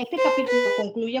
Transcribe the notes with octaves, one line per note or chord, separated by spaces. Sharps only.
C5
B4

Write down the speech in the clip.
este capítulo concluye